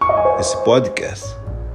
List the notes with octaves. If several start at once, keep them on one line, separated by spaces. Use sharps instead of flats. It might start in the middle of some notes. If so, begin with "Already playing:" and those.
C#6
D#5
G#5
C5